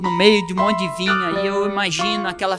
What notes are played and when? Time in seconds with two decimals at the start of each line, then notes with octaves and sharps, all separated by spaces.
0.04 A#5 B5
0.58 E5 B5 C6
1.06 D6 D#6 F6 F#6 A6 D7
1.31 G3 D5
1.99 F4 C#6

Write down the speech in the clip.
no meio de um monte de vinha e eu imagino aquela